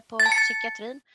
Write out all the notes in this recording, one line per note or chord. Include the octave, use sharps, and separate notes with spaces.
A6
A5
C#7
A6